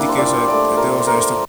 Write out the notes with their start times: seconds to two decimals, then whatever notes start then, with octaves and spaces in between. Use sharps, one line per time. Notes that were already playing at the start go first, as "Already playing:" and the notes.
Already playing: G3 A#3 D4 E4
0.09 C5
0.18 A#2 D5
0.47 F3 A3 D5
0.77 A#2 A#4
1.00 C5
1.07 F3 A3 A#4